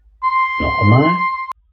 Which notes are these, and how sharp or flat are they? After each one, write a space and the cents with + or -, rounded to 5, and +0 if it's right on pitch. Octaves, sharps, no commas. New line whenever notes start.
C6 +5